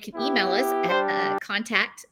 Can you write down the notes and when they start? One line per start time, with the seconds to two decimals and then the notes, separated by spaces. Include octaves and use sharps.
0.14 B3 E4 G4
0.88 G3 D4 G4 C5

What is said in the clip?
can email us at uh, contact